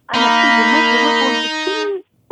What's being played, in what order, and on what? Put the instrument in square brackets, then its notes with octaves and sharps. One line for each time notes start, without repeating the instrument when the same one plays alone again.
[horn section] A#3 B5 [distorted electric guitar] D#4